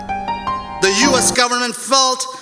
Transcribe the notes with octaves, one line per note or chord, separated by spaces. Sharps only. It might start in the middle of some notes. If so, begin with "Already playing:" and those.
Already playing: C2 G#5
G5
A#5
C6
C2 A#2 F3 A#5
G5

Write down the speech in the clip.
The US government felt